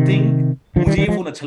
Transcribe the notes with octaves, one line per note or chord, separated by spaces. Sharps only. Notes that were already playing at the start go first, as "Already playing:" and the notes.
Already playing: C3 D#3
D3 F3
D#3 G3
D#3 G3
F3 G#3